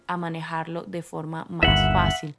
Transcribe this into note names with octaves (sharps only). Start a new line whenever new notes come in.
G1 D#2 E5 F#5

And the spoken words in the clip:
a manejarlo de forma más fácil.